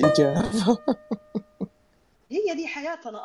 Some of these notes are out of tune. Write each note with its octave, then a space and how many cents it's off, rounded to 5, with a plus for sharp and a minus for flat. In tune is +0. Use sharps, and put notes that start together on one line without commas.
D#5 -40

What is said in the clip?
الإجابة هي دي حياتنا